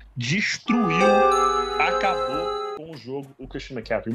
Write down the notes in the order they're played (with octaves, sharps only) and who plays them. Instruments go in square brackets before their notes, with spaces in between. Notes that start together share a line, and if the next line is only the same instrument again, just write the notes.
[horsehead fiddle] B3 G#4 [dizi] D6
[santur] G4 [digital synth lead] C5
[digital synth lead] E6
[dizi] C5
[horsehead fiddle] G#4